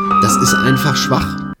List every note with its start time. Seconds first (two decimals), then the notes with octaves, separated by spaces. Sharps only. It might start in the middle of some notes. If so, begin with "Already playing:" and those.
Already playing: G3 D6
0.11 D#6
0.29 C4 E6
0.47 F#6
0.66 F4 G6
1.03 D3